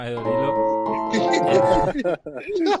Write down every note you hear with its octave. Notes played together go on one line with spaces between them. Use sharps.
C6
A2 A#5
A2
A3 C6
C6
F3 F5
G5
A2 F5
A5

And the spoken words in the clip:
ha ido el hilo.